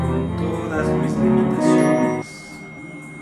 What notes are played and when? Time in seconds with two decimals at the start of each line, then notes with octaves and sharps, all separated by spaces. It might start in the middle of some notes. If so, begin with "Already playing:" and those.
Already playing: E2 C3 E3 G3
0.28 A2 F3 A3
0.72 D#2 D#3 F#3
1.15 D2 C#3 F#3
1.59 D#3 F#3 B3 D#4